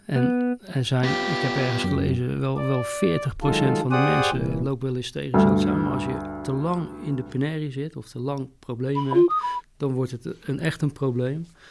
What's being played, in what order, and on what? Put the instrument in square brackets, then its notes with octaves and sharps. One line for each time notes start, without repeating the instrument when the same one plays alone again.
[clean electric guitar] B3
[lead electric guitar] B3 F4 [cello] G4
[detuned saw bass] F#2
[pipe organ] D5
D#3 F#3 G#3 F4 A4
G4 G#4 C5 D5 F#5 D#6
A#2 E3
[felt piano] D2 G2
[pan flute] B5
F4
D#6
B5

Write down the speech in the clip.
En er zijn, ik heb ergens gelezen, wel, wel 40% van de mensen loopt wel eens tegen zoiets aan. Maar als je te lang in de penarie zit of te lang problemen hebt, dan wordt het een, echt een probleem.